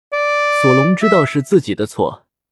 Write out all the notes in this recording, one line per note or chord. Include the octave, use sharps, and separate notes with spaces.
D5
E5